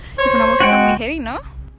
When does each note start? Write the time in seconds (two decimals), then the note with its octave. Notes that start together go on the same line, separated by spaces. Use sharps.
0.19 C5 C#5
0.60 G#3 F#4 F#5 G5